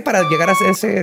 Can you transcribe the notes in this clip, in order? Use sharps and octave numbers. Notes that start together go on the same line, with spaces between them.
D6
C#6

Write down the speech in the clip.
para llegar a ese